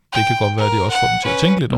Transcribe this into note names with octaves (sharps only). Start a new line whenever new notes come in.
G5
A#4
F#5
C#4 B4